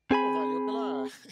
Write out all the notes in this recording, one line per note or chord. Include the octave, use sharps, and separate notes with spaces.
C4 G#4 G#5 B5